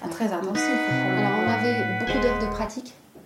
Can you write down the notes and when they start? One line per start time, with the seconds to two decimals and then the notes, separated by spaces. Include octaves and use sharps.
0.55 D#4 B4 F#5
0.91 C3
1.47 A2
2.07 D#1 G#3 C5 G#5